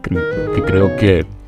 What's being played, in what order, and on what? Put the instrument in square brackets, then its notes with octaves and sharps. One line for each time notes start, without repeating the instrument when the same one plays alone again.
[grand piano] D#3 [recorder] A#4
[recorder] B4
[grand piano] D#3
[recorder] G#4
[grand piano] C#3
[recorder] A#4
[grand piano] B2 [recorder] C#5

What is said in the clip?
Que creo que